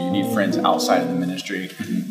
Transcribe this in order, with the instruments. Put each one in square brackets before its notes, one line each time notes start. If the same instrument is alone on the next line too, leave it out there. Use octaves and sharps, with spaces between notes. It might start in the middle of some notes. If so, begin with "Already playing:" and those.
Already playing: [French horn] C4
[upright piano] A#2
A#2
[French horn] B3 [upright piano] D#4
[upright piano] A#3
C#3
C#3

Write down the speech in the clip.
You need mm-hmm. friends outside of the ministry mm-hmm.